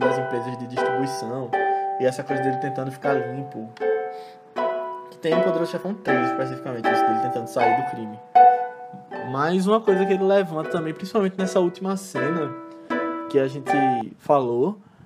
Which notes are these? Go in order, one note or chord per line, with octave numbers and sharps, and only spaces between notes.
G4 B4 E5 B5
G4 B4 E5 B5
G4 D5 G5
G4 D5 G5
A4 C5 F#5
A4 C5 F#5
F#4 B4 E5 B5
F#4 B4 E5 B5
E4 G4 D5 G5
E4 G4 D5 G5
B4 F#5 A5
B4 F#5 A5
G4 D5 A5
G4 D5 A5
F#4 B4 E5
F#4 B4 E5
E4 B4 D5
E4 B4 D5
G4 D5 G5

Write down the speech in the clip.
das empresas de distribuição. E essa coisa dele tentando ficar limpo. Que tem no Poderoso Chefão 3, especificamente, isso dele tentando sair do crime. Mas uma coisa que ele levanta também, principalmente nessa última cena que a gente falou,